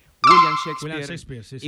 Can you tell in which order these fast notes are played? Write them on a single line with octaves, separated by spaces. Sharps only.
D6 E6 C6